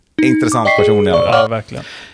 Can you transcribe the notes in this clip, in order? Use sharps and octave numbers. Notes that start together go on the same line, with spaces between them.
D#4
D6
D5 D#5 G5 C#6 B6 C7
G#4
D5 C#6
C#5 D5 F#5 C#6 D6 F6